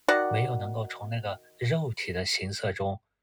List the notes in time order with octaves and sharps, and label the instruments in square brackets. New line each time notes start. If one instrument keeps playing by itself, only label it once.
[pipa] D#3 F#4 D5 F#5